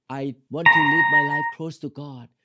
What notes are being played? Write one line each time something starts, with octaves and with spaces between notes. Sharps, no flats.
A#5